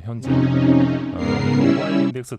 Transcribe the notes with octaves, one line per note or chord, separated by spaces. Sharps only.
F2 C3 C#4 D#4
G#2 C#3 B3 A#4 C7
G3 C#4 E4 E6